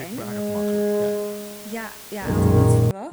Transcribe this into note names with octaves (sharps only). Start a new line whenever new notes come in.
G#3
B1 F#2 A#2 D#3 G#3